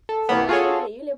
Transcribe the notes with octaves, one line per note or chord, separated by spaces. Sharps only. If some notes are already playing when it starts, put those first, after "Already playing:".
A4
C3 E3 A#3 B3
F4 F#4 G#4 A4 C#5